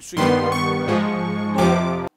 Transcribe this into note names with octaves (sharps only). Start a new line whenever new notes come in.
G2 D#3 G3 B3 C6
C#6
G#2 F3 G#3
F2 C3 F3 D6